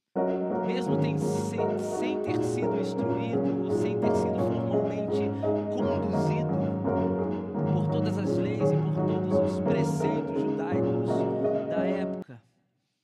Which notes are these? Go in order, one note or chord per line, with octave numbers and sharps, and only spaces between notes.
F#3 C#4 F#4 A#4 D#5
F#3 A#3 F#4 A#4
G#2 D#3 A#3 C#4 G#4
G#2 F#3 A#3
G#3 F#4 A#4 D#5
G#3 D#4 F#4 D#5
A#2 G#3 D#4 F#4
F#3 C#4 A#4 C#5
A#2 A#3 C#4
C#3 F#3 C#4 G#4
A#2 G#3 D#4 F#4
F#2 C#3 A#3 F#4 D#5
A#2 F#3 C#4 G#4 C#5
G#3 C#4 G#4 D#5
G#2 G#3 C#4
G#3 D#4 G#4 D#5
F#2 C#3 F#3 A#3 C#4
D#3 A#3 F#4 D#5
G#2 F#3 C#4 G#4
F#2 C#3 A#3 F#4 A#4
G#3 D#4 G#4
G#2 D#3 F#3 A#3
G#2 F#3 D#4
A#2 G#3 C#4
D#3 F#3 D#4 G#4 C#5
G#2 F#3 D#4 F#4
F#2 F#3 D#4 G#4 C#5
D#3 A#3 C#4 A#4
C#3 G#3 D#4 A#4
C#3 G#3 D#4
A#2 F#3 C#4 G#4
C#3 A#3 F#4 D#5
C#3 G#3 F#4 D#5
F#3 C#4 F#4 D#5